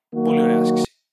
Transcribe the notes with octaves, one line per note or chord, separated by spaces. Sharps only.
D#3 F#3 A#3 F#4